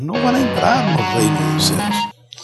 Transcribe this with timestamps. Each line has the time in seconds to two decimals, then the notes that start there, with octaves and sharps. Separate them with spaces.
0.15 D#3 A#4 C#5
0.36 F#2 B4 D#5
0.56 F#3 D#5 F#5
0.66 C#5 F5
0.76 D#3 D#5 F#5
0.87 F5 G#5
0.97 F#3 F#5 A#5
1.18 D#3
1.39 D#3
1.59 F#2
1.79 G#3 G#5
1.91 A#5